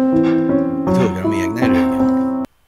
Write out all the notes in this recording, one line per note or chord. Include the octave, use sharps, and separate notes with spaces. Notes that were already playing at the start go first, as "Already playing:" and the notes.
Already playing: C4
E3
C#4
F#3
E4
C4
C4